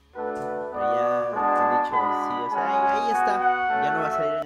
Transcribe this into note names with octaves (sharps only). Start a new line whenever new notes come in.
A3 D4 F#4 B4
B3 F#4 D5
G#3 B3 D4 F#4 A5
G#3 D4 F#4 B5
G#3 C#4 F#4 G#5
B3 F#4
F#5
A3 C#4 F#4
E5